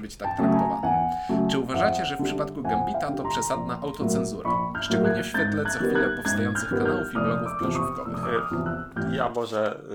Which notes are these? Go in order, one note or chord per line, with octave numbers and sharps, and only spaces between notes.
G5 A5
C#3 F#3 A3
G#5 A#5
E2 F#5 G#5
C#3 F#3 A3
F2 E5 F#5
D3 G3
F2 F#5 G#5
F5 G5
D3 G3
A#5 C6
A#1
A2 F#3 A#3
A#1 B5 C#6
F6 G6
A2 F#3 A#3
F#6 G#6
G#2 G6 A6
F#6 G#6
D#3 G3 B3
F#6 G#6
G#2 F#6 G#6
F6 G6
D#3 G3 B3
F6 G6
F1 D#6 F6
D6 E6
E2 C3 F3
C#6 D#6
F1 E6
D#6
D6 E6
D#6 F6
E2 C3 F3
E6 F#6
A1 F6 G6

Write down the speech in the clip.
być tak traktowana? Czy uważacie, że w przypadku Gambita to przesadna autocenzura? Szczególnie w świetle co chwilę powstających kanałów i blogów planszówkowych. Y, Ja może